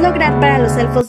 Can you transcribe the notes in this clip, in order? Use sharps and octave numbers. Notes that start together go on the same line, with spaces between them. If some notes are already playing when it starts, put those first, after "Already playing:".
Already playing: D2 D5
C#3 G#3 B3
D2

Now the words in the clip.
lograr para los elfos